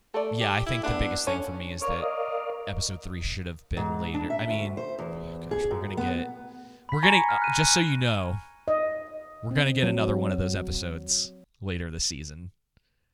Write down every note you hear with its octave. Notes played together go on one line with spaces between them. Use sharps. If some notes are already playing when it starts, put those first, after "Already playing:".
A3 A4 D5
G4
E4
A3 B3 D4
C#4 A4 C#5
A#4 C#5 D5 F5
D#5
G#2
D4
E5
D2
C5
E2
G#4
F#2
B3
B5 B6
G#5 A#5 C#6 G#6 A#6 C#7
F6
F#6 D#7
D#5
C4
F#3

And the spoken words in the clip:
yeah, I think the biggest thing for me is that episode three should have been later. I mean, gosh, we're gonna get, we're gonna uh, just so you know, we're gonna get another one of those episodes later this season.